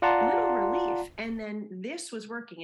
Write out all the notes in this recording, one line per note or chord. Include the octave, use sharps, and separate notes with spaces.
F4 D5 F#5 A5 A#5 C6